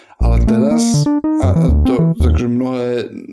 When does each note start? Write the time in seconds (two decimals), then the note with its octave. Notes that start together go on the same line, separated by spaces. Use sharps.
0.21 A#1
0.47 A3
0.71 A#3
0.94 D3
1.06 D4
1.24 D#4
1.43 F#2
1.56 E3
1.68 D2
1.85 C4
1.99 E3
2.20 D#2